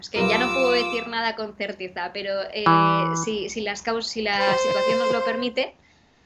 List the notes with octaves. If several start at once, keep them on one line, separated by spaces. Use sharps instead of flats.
B1 G3 F4 A#4 D6 E6
E3
C5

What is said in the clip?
Es que ya no puedo decir nada con certeza, pero eh, si, si, las si la situación nos lo permite,